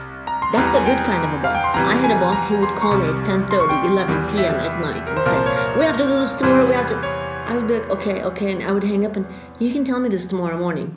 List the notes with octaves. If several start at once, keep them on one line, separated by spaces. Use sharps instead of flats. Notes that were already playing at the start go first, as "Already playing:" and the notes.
Already playing: C2
A#5
C6
E2 E3 G3 A#5
A#5
G#5
G5
F5
G5
C6
E2 C3 E3 G3 A#5
G#5
A#5
C6
C#6
C2 C3 G3
C6
C#6
G5
E2 E3 G3
E5
A#4
C5
C2 A#2 F3 A#4
C5
C#5
A#4
E2 C3 E3 G3 C5
C#5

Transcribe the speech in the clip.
That's a good kind of a boss. I had a boss. He would call me at 10:30, 11 p.m. at night and say, "We have to do this tomorrow. We have to." I would be like, "Okay, okay," and I would hang up and you can tell me this tomorrow morning.